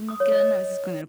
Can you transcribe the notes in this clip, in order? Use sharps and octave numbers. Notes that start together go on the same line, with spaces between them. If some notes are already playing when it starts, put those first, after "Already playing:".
D#6
C#5
D#5